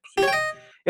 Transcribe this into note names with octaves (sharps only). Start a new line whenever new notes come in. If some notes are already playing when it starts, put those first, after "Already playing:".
G4
C#5
G5
D#5